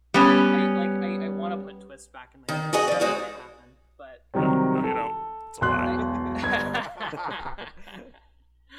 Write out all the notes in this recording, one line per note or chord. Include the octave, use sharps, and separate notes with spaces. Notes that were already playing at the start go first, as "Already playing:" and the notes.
G3 B3 C#4
D#3
F#4 G#4 D#5 F#5
F3 D5
G#3 D#4 F#4 C#5 D5
C3 D#3 F#3 G3 C4
A4
E1 B1 C6 F#6
G1 G#6